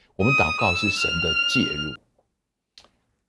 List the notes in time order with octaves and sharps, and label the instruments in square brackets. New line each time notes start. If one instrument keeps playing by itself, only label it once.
[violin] D#6
E6
F6